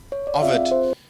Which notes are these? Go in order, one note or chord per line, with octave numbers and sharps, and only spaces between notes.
C#5
D5
F5
C4 F4 G#4 E5
C5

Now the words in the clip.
of it,